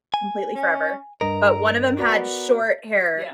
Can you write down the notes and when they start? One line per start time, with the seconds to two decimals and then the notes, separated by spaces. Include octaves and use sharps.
0.14 G#5
0.55 C#4
1.21 G2 A#4 D#5 A#5
1.99 B3 F#4 D5 A#5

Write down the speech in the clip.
completely forever. But one of them had short hair, Yeah.